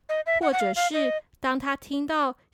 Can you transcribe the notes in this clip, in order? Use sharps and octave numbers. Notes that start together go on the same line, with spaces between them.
D#5
E5
F#5
F#5
F5
F5
D#5